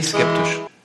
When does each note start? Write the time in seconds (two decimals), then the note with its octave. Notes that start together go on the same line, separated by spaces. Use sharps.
0.12 E3 G#3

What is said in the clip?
ich skeptisch.